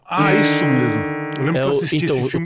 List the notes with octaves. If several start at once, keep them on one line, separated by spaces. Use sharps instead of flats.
D3 D#3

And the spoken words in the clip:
Ah, isso mesmo. Eu lembro É, que eu o- assisti então, esse o filme.